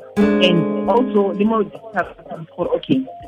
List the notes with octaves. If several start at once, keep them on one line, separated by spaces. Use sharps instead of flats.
G#3 A3 C4 D4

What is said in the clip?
And also le mo gore okay